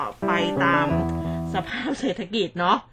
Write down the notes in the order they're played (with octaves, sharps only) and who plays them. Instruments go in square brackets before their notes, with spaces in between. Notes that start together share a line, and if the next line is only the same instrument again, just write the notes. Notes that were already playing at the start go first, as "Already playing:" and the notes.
[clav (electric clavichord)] G3 E4
D4
C#3 C#4
D4
E2 E4
E2